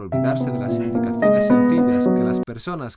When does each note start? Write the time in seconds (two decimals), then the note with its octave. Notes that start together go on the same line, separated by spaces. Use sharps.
0.12 C3 E5
0.40 B3
0.68 A#2
0.95 A#3
1.22 G#3 D#5
1.50 B3
1.78 B3
2.05 F#3